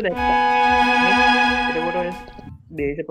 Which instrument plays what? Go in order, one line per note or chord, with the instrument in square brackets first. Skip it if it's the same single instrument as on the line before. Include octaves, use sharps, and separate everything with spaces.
[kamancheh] B3 G#5